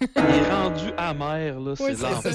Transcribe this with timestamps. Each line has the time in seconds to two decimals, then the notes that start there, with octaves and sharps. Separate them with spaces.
0.17 E2 D3 D#4 B4